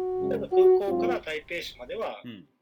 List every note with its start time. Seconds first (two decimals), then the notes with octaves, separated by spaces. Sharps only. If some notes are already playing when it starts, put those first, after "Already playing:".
Already playing: F#4
0.18 F#2 C#3 G#3 C#4
0.52 F#4
0.87 G#2 F#3 C4 F4